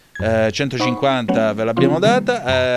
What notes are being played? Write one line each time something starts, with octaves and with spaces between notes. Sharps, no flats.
F#2 G#6
D#4 C5 F#5 B5 C#6
F#3 A3 B3 C#4 C#5 F#5
C#3 F3 C4 D4 F4 C6
C3 D#3 G3 A#3
F#2 A#5